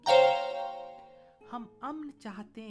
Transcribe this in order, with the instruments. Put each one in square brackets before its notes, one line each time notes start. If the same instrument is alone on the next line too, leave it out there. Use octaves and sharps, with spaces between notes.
[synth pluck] C5 C#5 F5 G5 A#5